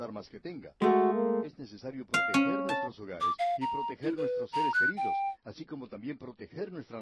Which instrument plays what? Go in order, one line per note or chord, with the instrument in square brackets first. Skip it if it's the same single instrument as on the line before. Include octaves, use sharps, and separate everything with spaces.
[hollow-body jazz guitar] G#3 A3 [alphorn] F#4
[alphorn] A#3
[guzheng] F5
C#4
A5
[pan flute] D6
F5
A#5
E4
B4
A#5
F#6
G5